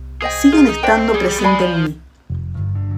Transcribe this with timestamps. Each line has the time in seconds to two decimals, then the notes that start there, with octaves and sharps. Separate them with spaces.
0.22 G#4 C5 D#5 G5
0.52 F4 G#4
0.68 D#4
0.83 D4 C5 D#5 G5
0.99 C4
1.14 G3 G#4
1.28 G3
1.38 B3
1.44 G#3 D5 G#5 B5
1.59 F3